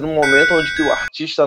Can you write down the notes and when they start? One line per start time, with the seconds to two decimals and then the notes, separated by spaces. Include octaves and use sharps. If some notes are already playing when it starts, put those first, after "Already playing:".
0.22 F#6 G6 B6 C#7
0.76 G#6